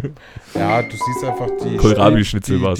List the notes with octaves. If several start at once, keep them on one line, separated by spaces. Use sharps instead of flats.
A1
C7
B5
F#4
F#5
G4
A#1
G4
C5
D#4